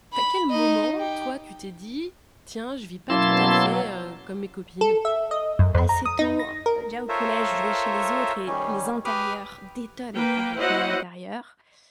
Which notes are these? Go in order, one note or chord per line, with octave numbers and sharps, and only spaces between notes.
B5
D#4 D#5
G4
F#2 B2 F#3 A#3 E4 A5 C6
A4
E5
D#5
F#2
F2
A#5
D#6
D#4
A#6
A#4
F4 A4 A#4 C5 C#5 E5
D#3 G3 C#4
G4 B4 B5 D6 D#6 F6
A#3 B4 G5
E4 F#4 C5 C#5 D#5 F#5